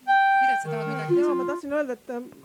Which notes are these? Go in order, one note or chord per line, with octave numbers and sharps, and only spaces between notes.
G5
D#3
F4